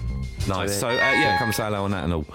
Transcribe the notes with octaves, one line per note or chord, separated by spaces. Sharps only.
A#5
C#5
G#5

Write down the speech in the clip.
Nice. So, uh, yeah, come say hello on that and all.